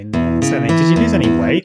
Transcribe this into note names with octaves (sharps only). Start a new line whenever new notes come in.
E2
C#3
E3
E2
E2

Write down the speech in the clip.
And certainly did you lose any weight?